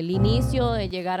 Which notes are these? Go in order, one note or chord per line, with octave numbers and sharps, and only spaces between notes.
C2 A#2